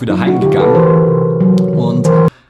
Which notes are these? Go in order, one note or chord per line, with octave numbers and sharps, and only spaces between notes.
F#3 D#4 F4
E4 F#4
D3 F4 G4
A4 B4
E3 A#4 C5
C3
F#3
D#3
E3 A#4 C5